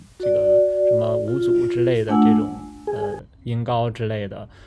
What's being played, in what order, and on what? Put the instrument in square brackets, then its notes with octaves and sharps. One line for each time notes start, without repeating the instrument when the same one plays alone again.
[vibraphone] F#4 D5
F4
A3 D4 F4 F#5 G#5 E6
[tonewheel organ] G#4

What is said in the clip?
这个什么五组之类的这种呃音高之类的，